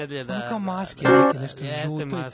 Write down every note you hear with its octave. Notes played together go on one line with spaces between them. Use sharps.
C#4 D4 F#4 C5